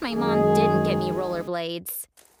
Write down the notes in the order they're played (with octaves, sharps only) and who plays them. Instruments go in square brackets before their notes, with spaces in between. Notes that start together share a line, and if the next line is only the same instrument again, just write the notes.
[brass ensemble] F#2 D#3 G#3 G#4